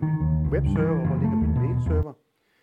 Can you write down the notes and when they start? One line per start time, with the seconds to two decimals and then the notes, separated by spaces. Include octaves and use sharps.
0.02 D#3
0.20 D#2
0.45 C#2
0.66 G2
0.79 E3
1.04 F#1
1.24 A3
1.41 D#2
1.56 B2
1.86 E2